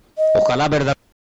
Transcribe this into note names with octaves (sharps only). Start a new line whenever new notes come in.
D#5